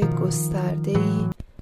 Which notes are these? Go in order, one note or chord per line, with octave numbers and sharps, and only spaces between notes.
B2 D#3 F3
A2 E3 F#3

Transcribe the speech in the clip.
گسترده‌ای